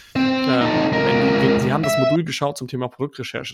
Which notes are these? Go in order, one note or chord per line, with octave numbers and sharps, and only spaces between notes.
C4 C5
D#4 A4
C#2 A#4
E5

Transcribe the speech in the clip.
ähm, wenn die, wenn sie haben das Modul geschaut zum Thema Produktrecherche.